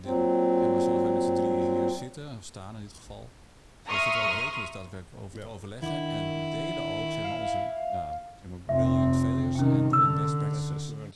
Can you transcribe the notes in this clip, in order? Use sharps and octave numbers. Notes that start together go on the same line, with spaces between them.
A#2 F#3 C4
E5 A#5 C6 C#6 D#6 F6
D#3 D4 E4 F#5
E5 F5
F1 C4 E5
C3 D#3 C#4 G5
D3 E6